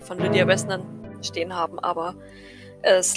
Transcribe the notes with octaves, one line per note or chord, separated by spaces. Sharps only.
A2 C#3 E3 G#3 A3